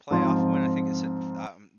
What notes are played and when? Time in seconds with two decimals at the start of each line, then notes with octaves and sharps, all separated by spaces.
0.11 G#2 F3 C4 F4